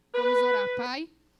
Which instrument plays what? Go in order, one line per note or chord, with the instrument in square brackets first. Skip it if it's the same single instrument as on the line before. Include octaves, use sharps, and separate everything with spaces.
[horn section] B4